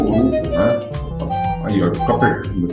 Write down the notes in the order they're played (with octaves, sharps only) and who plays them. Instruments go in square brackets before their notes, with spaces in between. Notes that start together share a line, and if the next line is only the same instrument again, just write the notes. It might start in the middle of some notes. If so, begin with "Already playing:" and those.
[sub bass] A2 [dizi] E5
[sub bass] G#2 [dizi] D#5
[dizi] D5
[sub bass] D3
E3
[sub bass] F3 [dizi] G5
[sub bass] E3
E3
[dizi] G5
G#5
G#5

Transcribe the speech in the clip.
grupo, né? Aí, ó, fica apertando